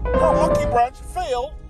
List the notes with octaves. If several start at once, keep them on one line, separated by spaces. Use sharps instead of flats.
B4
F2 C5
E3 G3 D5
A2 D5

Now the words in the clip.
her monkey branch failed.